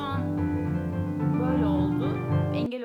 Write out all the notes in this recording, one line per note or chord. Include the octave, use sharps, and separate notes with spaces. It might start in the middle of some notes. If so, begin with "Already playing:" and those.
Already playing: G1 G3 A4 B4
G2 E3 B3
F2 B4
B4
D3 F3 A3
C5
G2 C5
B4
D3 F3 B3 A4
D4
E2
B2 B3 F4
F4
G1 G4
D5
G2 D3 F3 C5